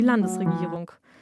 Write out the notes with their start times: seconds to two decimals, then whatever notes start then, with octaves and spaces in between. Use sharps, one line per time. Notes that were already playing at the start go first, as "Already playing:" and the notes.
Already playing: A3
0.22 F#3
0.46 E3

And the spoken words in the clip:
Landesregierung. Regierung.